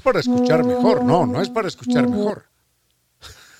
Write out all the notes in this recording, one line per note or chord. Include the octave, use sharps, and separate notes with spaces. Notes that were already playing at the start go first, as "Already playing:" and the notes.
B3
B3
G#3